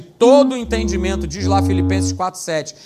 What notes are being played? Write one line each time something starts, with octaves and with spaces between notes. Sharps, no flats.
C4
C#2
F#2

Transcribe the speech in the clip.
todo o entendimento, diz lá Filipenses 4:7,